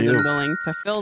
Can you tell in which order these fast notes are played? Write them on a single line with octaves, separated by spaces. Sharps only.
F#6 A#6 F6